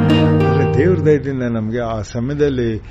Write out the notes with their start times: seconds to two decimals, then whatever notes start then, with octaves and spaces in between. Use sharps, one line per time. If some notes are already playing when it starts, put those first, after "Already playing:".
Already playing: G2 D#3 A#3
0.10 D#4
0.40 G4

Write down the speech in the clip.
ಆದರೆ ದೇವ್ರ ದಯದಿಂದ ನಮಗೆ ಆ ಸಮಯದಲ್ಲಿ